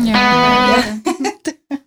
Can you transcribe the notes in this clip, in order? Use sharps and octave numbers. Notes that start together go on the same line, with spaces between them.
B3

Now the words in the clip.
jaa, väga hea.